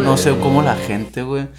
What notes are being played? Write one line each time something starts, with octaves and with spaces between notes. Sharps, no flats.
C2 F#2 D#4
B1 C5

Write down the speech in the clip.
No sé cómo la gente, güey.